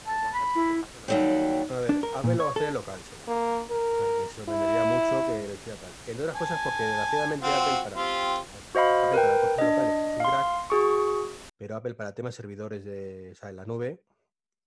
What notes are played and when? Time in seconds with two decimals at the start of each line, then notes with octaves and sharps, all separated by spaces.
0.06 A5
0.34 B5
0.55 E4
1.08 D#2 F#3 G3
1.89 D4
2.03 A#4
2.24 A#2
2.40 C#5
2.56 A4
3.28 A#3
3.71 A#4
4.49 E4
6.35 G#5 A5
7.42 C4 F4 F#4
7.96 C4 F4 G4
8.75 F#4 C5 D#5 F5 B5
9.13 A#4 B4 G5
9.58 D4 D#5
10.20 F5 C6
10.70 F#4 G#4 C#6